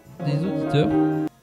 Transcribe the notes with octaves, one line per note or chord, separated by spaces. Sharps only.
F3 C#4
D#3
D#3 C#4
D#4
C#4 F4
D#4 G4